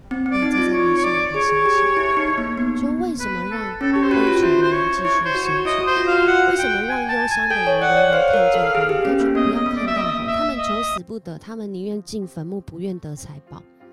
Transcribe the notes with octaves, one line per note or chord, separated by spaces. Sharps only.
C4
C4
D5
D#4
D5
F4
C#5
C#5
D5
G#4 C#5
G#4
G4
E4
D#4
A#3
B3
B4
A4
C#4 A4
G4 C#5
C5
F#4 B4
F4
E4 C5
C5
C#5
E4 C#5
C5
F#4
C#5
E4 D#5
F#4
C5
F4
F#4 F5
F#5
G5
G#5
A5
G#5
A4 G5
C#5
D5 F#5
C#5
C5 F5
A#4
A4
G#4
G4
C#4
A#3
B3 D#5
D#5
A#3
D5
E5
D#5
E5
D#5